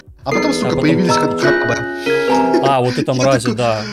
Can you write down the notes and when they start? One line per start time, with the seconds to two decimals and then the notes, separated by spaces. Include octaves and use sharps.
0.32 E2 D#4 A4 C7
1.09 D#5 A#5 E6
1.43 C#4 F4 G#4 E5 F#6 A#6
2.06 C#3 A#4 G#6
2.28 C3 B4 G#5 A#5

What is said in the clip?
А потом, сука, а потом появились как крабы. А, вот это мрази, да.